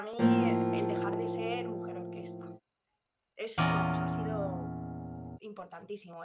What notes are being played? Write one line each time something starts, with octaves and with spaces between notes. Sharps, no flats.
A2 F3 A#3
E2 A#2 C#4 A#4 D#5